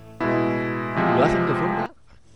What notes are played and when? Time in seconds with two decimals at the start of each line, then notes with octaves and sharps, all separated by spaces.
0.20 B2 G#3 E4
0.95 E2 C3 F3 G#3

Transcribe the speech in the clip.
Lo hacen de forma